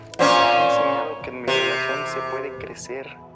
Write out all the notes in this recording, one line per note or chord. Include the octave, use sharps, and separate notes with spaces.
A#2 C4 C#4
C3